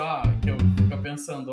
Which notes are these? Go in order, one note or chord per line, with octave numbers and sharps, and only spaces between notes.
A2
G2
F#2
G2